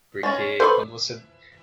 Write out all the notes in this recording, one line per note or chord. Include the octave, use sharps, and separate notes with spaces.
G#3 C#4 A6
A4 B4 C5 B5 C#6